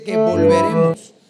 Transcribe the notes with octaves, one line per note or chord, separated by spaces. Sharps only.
A3
G2
E4
E3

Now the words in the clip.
que volveremos